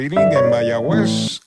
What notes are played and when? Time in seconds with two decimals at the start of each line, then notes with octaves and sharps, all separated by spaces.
0.16 G2 D3 E5
0.26 D5
0.36 C#5
0.45 D5
0.88 A2 E3